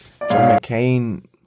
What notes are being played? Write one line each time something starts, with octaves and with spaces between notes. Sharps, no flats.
D5
G#2 C#5 F5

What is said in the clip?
John McCain